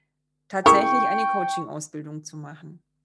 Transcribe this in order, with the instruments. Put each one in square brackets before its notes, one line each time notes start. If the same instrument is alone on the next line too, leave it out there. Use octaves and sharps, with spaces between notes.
[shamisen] C#3 E4 A#4 [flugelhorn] G5 [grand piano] C#6